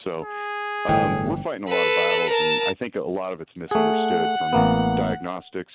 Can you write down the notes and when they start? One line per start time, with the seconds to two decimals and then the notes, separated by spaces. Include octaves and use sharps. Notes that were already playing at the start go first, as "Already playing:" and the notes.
0.23 G#4
0.88 G1 A2 E3 G5
1.68 A4 B4
2.29 A#4 A5
3.71 A3 G#4 F#5
4.53 A1 A#3 B3